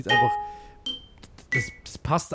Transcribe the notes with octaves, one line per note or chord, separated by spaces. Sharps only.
G#4 G#5 A#6 G7
G7
B6 C#7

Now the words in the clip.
es einfach das, das passt